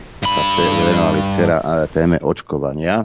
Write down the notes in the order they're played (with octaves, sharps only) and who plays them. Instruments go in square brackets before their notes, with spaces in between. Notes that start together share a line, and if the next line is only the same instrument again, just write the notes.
[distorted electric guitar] G2 B5